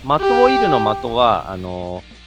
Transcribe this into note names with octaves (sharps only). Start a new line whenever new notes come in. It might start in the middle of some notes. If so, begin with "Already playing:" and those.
G4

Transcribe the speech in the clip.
的を射るの的は、あの、